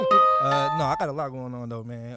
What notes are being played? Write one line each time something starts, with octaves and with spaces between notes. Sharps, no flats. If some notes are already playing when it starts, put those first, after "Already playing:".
Already playing: C5
D#5
A5